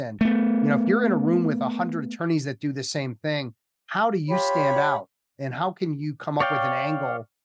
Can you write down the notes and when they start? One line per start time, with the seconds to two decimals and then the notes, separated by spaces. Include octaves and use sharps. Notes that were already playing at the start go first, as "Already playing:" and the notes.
0.21 A3 B3
4.27 F4 G4 C#5 B5
6.40 C#5 D5 F5 G5